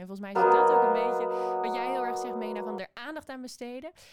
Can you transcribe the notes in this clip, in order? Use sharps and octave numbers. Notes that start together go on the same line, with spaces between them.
F#3 A#3 B3 D#5